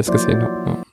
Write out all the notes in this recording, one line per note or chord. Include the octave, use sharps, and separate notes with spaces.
F3 F#3 A#3 E4 C5 D5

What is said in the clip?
ich es gesehen habe. Ja.